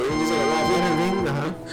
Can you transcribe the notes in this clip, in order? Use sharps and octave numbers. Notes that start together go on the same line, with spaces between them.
A#2 G5 C6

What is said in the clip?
a quién se Era finca. el ring, ajá.